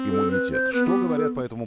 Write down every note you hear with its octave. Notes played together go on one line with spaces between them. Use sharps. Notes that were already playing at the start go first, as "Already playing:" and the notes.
Already playing: C4
A4
B4
C5
B3 B4
G4
A4